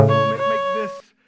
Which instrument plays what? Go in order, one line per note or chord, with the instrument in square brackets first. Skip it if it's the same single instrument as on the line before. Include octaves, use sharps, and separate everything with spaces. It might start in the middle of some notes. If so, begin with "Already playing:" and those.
Already playing: [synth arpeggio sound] A2 C#3
[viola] C#5
C#5